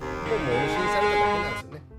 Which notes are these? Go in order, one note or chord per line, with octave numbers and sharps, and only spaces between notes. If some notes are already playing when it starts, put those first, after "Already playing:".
D#2
D#3
G#3
G#3
G#3
G#3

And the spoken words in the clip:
もう問診されただけなんですよね。